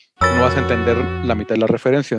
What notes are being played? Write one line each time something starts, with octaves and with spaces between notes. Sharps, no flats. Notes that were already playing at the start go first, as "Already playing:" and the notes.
F2 C#4 F#4 A#4 B4 E6 A6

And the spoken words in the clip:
no vas a entender la mitad de la referencia.